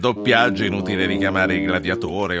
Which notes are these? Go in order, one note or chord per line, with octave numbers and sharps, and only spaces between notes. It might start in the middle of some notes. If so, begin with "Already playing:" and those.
G#2
G2
F2
F#2
G#2
G2
F#2
G2
A#2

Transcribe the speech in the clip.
doppiaggio, inutile richiamare il Gladiatore